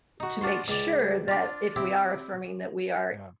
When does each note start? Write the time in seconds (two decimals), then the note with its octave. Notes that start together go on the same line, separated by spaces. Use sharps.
0.20 D#4 F#4
0.41 D4 F4 F#4 C6
0.68 C#2 D5
1.28 D4 F4
1.76 C4 E4 G4